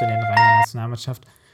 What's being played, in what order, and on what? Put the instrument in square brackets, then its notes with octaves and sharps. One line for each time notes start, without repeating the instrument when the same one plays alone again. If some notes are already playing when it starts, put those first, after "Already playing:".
Already playing: [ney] F5
[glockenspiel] A#5 A#6